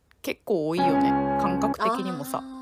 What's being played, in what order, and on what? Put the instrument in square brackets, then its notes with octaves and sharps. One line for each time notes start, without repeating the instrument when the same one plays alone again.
[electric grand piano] C#2 C#4 G#5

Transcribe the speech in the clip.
結構多いよね。感覚的にもさ、